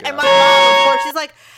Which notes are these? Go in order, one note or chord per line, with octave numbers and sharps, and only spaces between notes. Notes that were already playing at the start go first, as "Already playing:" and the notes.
C#5 A#5